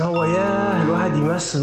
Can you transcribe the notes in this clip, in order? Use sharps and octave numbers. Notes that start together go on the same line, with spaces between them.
A2 A#5 D#6